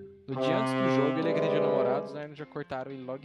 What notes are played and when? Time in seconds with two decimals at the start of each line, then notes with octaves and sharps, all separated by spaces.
0.32 C3
1.19 C3 G3 G#3 B4